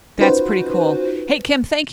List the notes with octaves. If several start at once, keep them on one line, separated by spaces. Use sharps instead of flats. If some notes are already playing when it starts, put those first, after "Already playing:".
C#4 D#4 F4 F#4 B4 C5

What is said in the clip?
that's pretty cool. Hey, Kim, thank